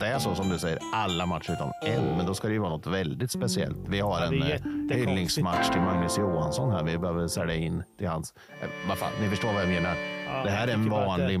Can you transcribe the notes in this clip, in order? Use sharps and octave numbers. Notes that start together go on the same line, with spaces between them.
D2
G5
E4
G5
F5
D#3
C2
F#3
F#1
D4
A2 F3 G3 C4 F5
D3 F#3 D5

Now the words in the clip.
det är så som du säger, alla matcher utom en. Men då ska det ju vara något väldigt speciellt. Vi har Ja, en eh, hyllningsmatch till Magnus Johansson här. Vi behöver sälja in till hans... Eh, vad fan, ni förstår vad jag menar. Ja, det här är en att det- vanlig